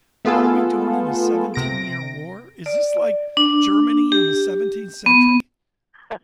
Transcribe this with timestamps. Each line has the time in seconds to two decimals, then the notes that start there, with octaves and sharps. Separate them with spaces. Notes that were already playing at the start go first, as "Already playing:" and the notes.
0.25 A3 B3 F4 G#4 A4
1.54 C3 A#6 D7
2.66 D5
3.37 D4
4.12 G4
5.06 B3